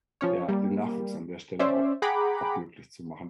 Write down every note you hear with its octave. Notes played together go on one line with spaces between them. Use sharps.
F3 C#4 C#5
G3 A#3
C#4 C5 D5 E5
G#4 F#5 G5 A#5 B5 D6